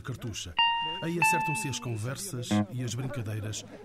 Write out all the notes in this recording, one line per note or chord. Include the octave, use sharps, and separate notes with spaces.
A#5
A5
G#2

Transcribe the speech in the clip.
cartucha. Aí acertam-se as conversas e as brincadeiras,